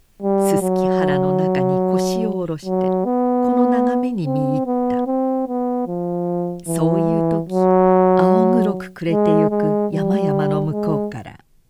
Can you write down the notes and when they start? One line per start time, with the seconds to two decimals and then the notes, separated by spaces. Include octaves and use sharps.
0.22 G3
0.62 F#3
2.65 F#3
3.05 B3
4.26 C4
4.66 B3
5.07 C4
5.47 B3
5.88 F3
6.68 E3
7.49 F#3
9.10 G#3
9.50 G#3
9.92 G3
10.72 G#3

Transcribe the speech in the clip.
すすき原の中に腰を下ろしてこの眺めに見入った。そういう時青黒く暮れてゆく山々の向こうから